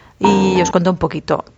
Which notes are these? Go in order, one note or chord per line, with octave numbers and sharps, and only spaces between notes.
F2 D3 G3 A#3 A#5
A5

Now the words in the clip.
y os cuento un poquito.